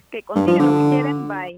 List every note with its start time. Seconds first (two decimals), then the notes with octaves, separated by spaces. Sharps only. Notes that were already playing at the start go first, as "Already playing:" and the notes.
0.35 G2
0.47 F3
0.59 D3